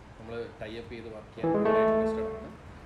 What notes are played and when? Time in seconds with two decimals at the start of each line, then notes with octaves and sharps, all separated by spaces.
1.44 E3
1.54 G#3
1.65 A3